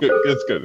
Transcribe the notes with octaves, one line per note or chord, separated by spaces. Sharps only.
G#4 A4 C5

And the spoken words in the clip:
Good, it's good.